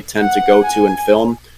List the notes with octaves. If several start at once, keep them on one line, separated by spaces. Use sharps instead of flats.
F#5
G#5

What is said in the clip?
tend to go to in film